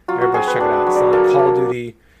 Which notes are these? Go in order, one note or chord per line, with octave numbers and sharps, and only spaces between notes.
F#3 F4
F#4
C4 G#4
B4
D4
F#3
D5
A#3 A4
A#3